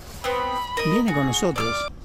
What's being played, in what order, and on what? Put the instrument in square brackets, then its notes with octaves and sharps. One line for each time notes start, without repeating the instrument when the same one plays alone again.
[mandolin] B3 C4 [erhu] B5
[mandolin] A#4 D#5
[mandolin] F#4 [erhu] G#4
[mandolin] D5 E6 F6 [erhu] D6